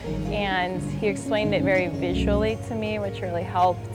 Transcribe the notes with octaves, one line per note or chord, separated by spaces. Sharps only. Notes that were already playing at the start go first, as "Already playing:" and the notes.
G#1 F#2 D#3 G3 A#4
G#4
D4
G2 D3 G3 D4
C#4
C#4
G2 D#3 G#3 D4
C#4
D4
C#4
C2 B2 F#3 A3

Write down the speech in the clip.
And he explained it very visually to me, which really helped.